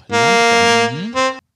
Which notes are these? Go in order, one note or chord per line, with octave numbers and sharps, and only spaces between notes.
A#3
C4